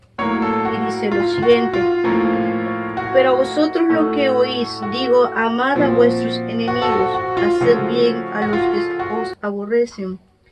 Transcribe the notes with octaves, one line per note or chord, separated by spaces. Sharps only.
A2 F#3 A#3 C#5
A4
F#4
F4
F#4
F4
A2 F3 A#3 C#4
F#4
A2 A3 C#4
F#4
A#2 F3 C4
F#4
A4
F#4
F#4
F4
C#3 F3 A3 C#4 F#4
F#4
F4
F#4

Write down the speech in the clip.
y dice lo siguiente. Pero a vosotros lo que oís, digo, amad a vuestros enemigos, haced bien a los que os aborrecen,